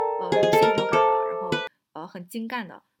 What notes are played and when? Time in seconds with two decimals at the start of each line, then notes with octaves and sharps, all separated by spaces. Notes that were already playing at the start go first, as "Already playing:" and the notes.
Already playing: A4 A#4 D5 G5 A#5
0.32 G4 G#4 C5 D#5
0.43 G#4
0.53 A4
0.62 A#4
0.78 A#4
0.92 A4 C5 E5 A5 D6
1.52 B4